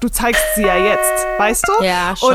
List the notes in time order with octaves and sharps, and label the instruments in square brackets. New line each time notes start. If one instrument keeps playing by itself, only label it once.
[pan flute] D#5
[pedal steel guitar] F#4
F5 E6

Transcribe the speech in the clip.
du zeigst sie ja jetzt, weißt du? Ja, schon.